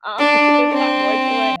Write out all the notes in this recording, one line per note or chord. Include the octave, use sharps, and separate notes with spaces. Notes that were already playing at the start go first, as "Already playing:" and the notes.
D4
C4